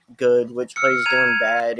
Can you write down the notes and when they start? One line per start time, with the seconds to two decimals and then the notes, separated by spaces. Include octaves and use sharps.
0.76 E6 F6 C#7
1.06 A#5 G#6 D#7 F7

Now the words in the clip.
good, which players are doing bad,